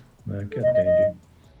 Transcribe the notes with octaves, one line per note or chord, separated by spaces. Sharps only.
A4
D#5
D#5
D#5